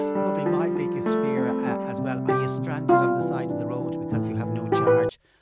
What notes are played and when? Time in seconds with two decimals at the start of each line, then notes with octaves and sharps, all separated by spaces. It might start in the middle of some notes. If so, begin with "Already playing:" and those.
Already playing: G3 D4 A4
0.15 G3
0.46 F3
0.75 F3
1.06 A3
1.38 C4
1.67 G3
1.98 C3
2.29 C3 G4
2.58 C3
2.89 G3 F4
3.20 E3
3.50 D4
3.80 E3
4.12 A2
4.42 E3
4.71 E3 G4
4.87 B4